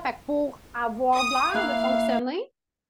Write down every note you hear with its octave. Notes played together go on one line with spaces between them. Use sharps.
D#6
A#3 E4 F5 F#5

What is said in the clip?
Fait que pour avoir de l'air de fonctionner,